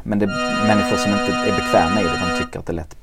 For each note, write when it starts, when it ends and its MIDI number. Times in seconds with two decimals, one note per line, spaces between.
0.27 2.43 59
0.27 2.43 75
0.27 2.43 89